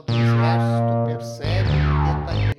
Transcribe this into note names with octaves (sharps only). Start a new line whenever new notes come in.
A#2
G#1
D2
G#1